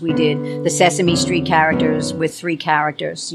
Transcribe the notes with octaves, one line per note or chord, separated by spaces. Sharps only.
D3 B3
E2 D3 F3 F#3 C4
F#2 A#2 D#3 B3 C#4